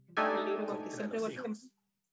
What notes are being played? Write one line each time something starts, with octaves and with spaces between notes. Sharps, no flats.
A3 D4 D#4 G4 A4 G#5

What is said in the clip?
el libro con que siempre volvemos